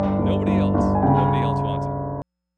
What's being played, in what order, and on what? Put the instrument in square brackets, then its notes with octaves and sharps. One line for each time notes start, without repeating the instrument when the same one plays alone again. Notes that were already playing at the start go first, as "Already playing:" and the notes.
Already playing: [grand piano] G1 D4 G5
G1
G1
G1
G#5
C#3 G5
G#5